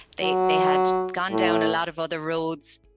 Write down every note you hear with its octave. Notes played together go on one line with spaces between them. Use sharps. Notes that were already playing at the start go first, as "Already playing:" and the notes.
F#3
A2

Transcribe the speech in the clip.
they they had gone down a lot of other roads